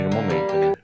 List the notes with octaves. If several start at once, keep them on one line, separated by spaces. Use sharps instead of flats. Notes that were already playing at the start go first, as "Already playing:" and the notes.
Already playing: D3
A#3
G3
G4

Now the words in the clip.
de um momento, né?